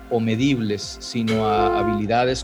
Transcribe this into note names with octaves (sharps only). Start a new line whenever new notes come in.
A4
F4